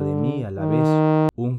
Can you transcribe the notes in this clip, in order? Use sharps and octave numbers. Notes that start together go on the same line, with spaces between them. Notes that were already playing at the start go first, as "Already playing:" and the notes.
Already playing: D3
D#3